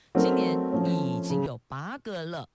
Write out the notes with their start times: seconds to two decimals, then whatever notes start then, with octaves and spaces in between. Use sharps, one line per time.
0.15 F#3 A3 C4 D#4 A#4
0.72 F3 A3 C#4
1.30 C#3